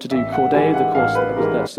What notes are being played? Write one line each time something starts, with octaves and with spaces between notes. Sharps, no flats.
A1 E5
F#5
G#2 E3 G3 G#5
F#5
A1 F5
B4
G#2 E3 G3 A#4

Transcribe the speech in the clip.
to do Cor Deo, the course that was, that's